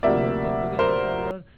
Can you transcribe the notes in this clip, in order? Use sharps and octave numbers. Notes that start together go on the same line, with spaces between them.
D2 C3 F3 A#3 D5 E5
A#4 C5